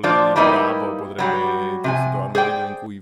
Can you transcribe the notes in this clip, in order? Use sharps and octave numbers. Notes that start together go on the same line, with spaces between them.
F3 D4 F4 C5 D5
G3 A#3 D#4 E4 G4 B4
F#3 G3 F#4
C3 F3 G#5
G#4 C5 D5 G5